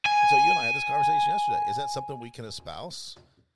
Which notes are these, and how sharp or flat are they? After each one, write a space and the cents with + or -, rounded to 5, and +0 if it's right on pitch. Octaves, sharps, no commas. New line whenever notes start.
G#5 +0